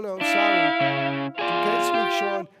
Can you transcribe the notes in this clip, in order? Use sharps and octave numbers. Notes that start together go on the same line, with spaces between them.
D4 E4 F5
C#3 C#4
F4 G#4 D5
G4